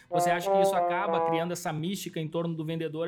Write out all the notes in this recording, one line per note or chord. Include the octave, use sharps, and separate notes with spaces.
F3
G3
F3
E3